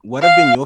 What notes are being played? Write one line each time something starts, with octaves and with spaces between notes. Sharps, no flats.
F5